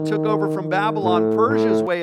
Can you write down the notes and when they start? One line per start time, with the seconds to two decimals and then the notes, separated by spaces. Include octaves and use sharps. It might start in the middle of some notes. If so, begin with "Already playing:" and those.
Already playing: D#3
0.58 D#3
1.02 A2
1.47 A2